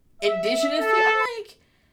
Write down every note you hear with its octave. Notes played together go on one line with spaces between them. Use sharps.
E5
A4